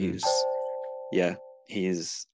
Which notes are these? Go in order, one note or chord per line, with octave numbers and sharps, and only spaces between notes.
C5 D5 G5 A5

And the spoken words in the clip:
he's, yeah, he's.